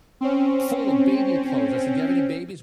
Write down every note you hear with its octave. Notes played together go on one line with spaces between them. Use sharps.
C4 C#4